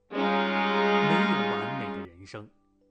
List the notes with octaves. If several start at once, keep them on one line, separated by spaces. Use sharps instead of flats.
G3 G#3 C#4 D#4 F4